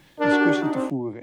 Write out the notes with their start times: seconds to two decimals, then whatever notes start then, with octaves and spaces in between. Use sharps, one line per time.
0.19 D4 A#4
0.32 F#4
0.40 G4
0.56 F#4
0.62 D#4
0.74 C4